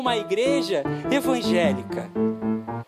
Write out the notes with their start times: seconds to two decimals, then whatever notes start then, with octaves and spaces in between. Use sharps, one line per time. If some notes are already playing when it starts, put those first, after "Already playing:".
0.06 E3 E4
0.45 E3 E4
0.85 D3 D4
1.04 E3 E4
1.24 E3 E4
1.44 A2 A3
1.63 G2 G3
1.90 F3
2.15 A2 A3
2.42 A2 A3
2.67 A#2 A#3